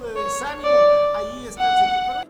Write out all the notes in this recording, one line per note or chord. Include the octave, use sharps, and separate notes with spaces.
C#5
D5
F#5